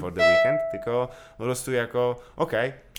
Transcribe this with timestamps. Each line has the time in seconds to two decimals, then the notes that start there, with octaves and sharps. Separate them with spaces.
0.19 E5